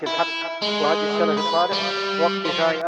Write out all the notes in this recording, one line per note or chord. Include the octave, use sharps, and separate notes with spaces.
E4
G#3
B4
G3
F3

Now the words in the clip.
الحق وهدي السلف الصالح واقتفاء